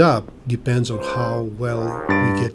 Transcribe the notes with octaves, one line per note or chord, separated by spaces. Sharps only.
C#2 C5
A#1 D#2
G2 A6 D7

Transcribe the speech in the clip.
up depends on how well we get